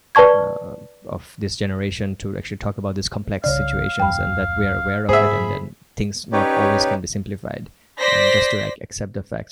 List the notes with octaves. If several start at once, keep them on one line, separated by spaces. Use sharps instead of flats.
B4 D5 A5 C#6 G#6
C2 C#3 D4 C#5 D5 F5
D1 F2 F3 G5 B5
G#2 G#3 A#3 G#4 C5 E5 F#5 B5
C#4 D#4 G4 B4 C#5 D5
C5 D5 A#6 B6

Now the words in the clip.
uh, of this generation to actually talk about these complex situations and that we are aware of it and then things not always can be simplified and just to like accept the fact.